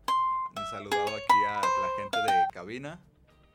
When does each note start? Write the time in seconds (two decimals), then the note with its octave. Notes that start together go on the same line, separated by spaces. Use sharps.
0.08 C6
0.56 E5
0.92 G#4
1.07 C#5
1.29 B5
1.63 C5
2.13 F5
2.28 G5